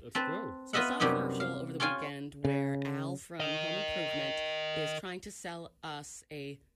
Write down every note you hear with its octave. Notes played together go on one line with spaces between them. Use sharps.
C4 B4 A5
B3 F4 D#5 E5 F#5
F#2 C3 G3 B3 D#4
F5
C#4 F4 F5 G5 G#5
C#3
A#4 D#5